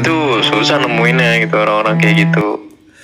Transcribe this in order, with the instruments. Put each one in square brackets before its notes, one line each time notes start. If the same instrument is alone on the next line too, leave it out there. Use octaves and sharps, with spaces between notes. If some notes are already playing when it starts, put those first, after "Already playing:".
Already playing: [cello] C3
D3
E3
E3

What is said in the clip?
itu susah nemuinnya gitu orang-orang kayak gitu